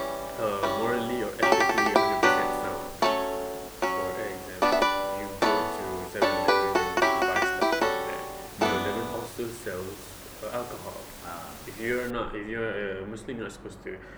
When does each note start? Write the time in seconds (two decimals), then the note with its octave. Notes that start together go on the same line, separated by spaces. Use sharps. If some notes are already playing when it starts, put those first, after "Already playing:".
Already playing: E3 G3 C#4
0.63 E3 G3 C#4
1.43 F#3 C#4 G4
1.52 A4
1.60 G4
1.69 A4
1.78 G4
1.86 A4
1.96 E4 G4
2.23 F#3 B3 D4 G4 B4
3.02 F#3 A3 C#4 A4 C#5
3.82 F#3 C#4
4.62 G3 B3 D4 D5
4.72 E5
4.82 B4 D5
5.42 E3 B3 D4 A4 C#5
6.22 G3 D4 A4 C#5
6.48 G4 B4
6.75 F#4 A4
6.97 F#4
7.02 F#3 C#4 E4 G4
7.22 F#4
7.36 G4
7.42 F#4
7.61 E4 G4
7.72 B4
7.81 G3 C#4 F#4 A4
8.61 E3 B3 D4 A4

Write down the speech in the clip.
uh, morally or ethically 100% sound. For example, you go to 7-Eleven and you buy stuff from there. Mm. 7-Eleven also sells uh, alcohol. Ah. If you're not, if you're a Muslim, you're not supposed to